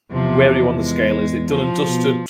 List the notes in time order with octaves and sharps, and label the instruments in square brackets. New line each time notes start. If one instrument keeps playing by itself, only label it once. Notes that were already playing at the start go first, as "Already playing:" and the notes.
[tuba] E2 [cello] C3 F3
[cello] G#3
F3
[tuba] B2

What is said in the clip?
where are you on the scale? Is it done and dusted?